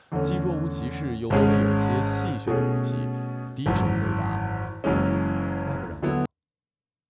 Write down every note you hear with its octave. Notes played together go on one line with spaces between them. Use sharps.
E2 D3 A3 C#4
G#1 G#2 G#3 C#4 G#4
B2 A3 C#4 G#4
G#1 F#2 E3
F#1 F#2 E3 G#3 C#4
D3 F#3 B3 E4